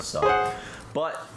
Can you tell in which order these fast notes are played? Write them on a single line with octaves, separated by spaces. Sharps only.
G#4 C5 F#5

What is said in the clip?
So, but.